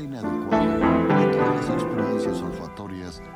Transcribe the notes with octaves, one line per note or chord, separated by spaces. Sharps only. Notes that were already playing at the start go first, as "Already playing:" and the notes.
A3 D4 F4
E3 A3 D4 A4 E5
F2 E3 A3 C4
D3 G3 D4 G4 B4
B2 B3 D4
A2 E3 B3 F4 C5
A3 C4 E4 G4 B4
F3 C4 G4